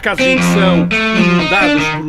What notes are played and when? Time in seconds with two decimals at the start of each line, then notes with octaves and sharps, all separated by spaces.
0.19 C4
0.37 F2
0.92 A3
1.17 F3
1.39 D#4
1.62 D4
1.79 D#3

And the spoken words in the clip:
casos em que são inundadas por